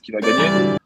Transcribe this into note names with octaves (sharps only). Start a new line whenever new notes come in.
A3 C4 D5
E3 G3
D3 F#3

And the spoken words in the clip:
qui va gagner.